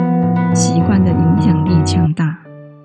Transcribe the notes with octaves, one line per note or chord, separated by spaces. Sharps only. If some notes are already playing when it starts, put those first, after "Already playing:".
Already playing: F3 B3
A2
B3
A2
F#2
D#3
D#3
F#2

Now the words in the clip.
习惯的影响力强大。